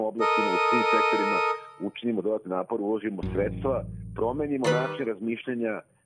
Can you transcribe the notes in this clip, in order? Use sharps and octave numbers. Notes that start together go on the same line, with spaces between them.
A4 A#4 D#5 D#6
A1 F#2
D#3 G3 B4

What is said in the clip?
oblastima, u svim sektorima učinimo dodatni napor, uložimo sredstva, promenimo način razmišljanja,